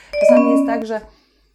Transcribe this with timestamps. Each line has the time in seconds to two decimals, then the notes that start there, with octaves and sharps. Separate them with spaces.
0.13 D5
0.21 D#5
0.29 B3
0.37 C#4